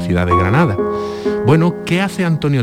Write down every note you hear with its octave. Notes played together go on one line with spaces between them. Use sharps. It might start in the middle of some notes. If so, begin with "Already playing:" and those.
Already playing: F2
F3 C#6
G#3
G#3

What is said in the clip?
ciudad de Granada. Bueno, ¿qué hace Antonio